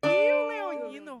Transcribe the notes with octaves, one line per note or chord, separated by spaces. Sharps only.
D4 D5